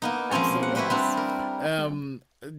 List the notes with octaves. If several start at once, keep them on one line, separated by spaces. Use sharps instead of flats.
A#3 B3 D#4
F3 G#3 A#3 C4 C#4
F#5
E4 F#4 G4 B4 C5 F#5
G3 C4 D4
A#4